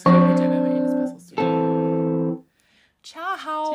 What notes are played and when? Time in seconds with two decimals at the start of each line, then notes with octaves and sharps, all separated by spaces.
0.06 F3 C4 D4
1.38 E3 C4 A4